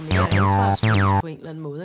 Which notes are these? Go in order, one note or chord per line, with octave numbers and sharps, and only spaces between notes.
F#2
G2
A2
G2